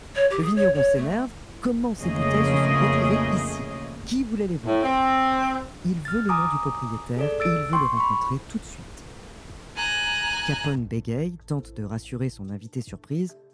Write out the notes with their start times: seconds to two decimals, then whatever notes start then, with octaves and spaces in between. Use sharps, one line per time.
0.15 C#5
0.30 G4
0.42 G#4
0.56 C#5
0.74 C#5
0.98 A3
1.99 F2 C#3 A3 A#3 G#4 D#5
4.65 A2
4.83 C4
6.05 F6 A6
6.29 G#5 A#5 D6 D#6
7.17 G#4 A4 D5
7.40 E6 A6 D7
7.73 G5 C6 C#6
7.97 B5 C#6
9.75 G#5 A#5 F#6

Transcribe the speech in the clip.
Le vigneron s'énerve. Comment ces bouteilles se sont retrouvées ici? Qui voulait les vendre? Il veut le nom du propriétaire et il veut le rencontrer tout de suite. Capone bégaye, tente de rassurer son invité surprise,